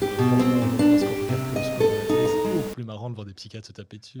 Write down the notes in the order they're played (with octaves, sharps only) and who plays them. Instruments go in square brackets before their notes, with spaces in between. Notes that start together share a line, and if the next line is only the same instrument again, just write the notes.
[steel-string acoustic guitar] G4
B2
C4
A#2
D4
G4
C3
D#5
A4
D#4
A#5
G#3